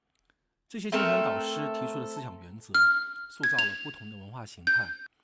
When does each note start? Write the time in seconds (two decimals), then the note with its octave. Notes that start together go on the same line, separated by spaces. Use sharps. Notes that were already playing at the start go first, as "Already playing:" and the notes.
0.92 A3 C4 A4 A#4
2.75 F6
3.43 G#6
3.59 F7
4.67 G6